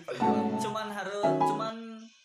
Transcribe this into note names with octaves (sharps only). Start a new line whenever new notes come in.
G#2 F#3 A3 C#4 F#5 A5
D#3 F#3 C#4 E5 G#5
G#5 B5